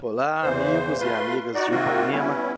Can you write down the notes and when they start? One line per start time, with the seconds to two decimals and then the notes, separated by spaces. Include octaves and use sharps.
0.43 E2 C#3 E3 C5
1.00 A3 F4 B4 C6
1.54 D#4 F#4 D5
1.70 C3 D#3 A#3 C4 F4 F#4
2.12 G3 B3 C#4 E4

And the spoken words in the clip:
Olá, amigos e amigas de Ipanema.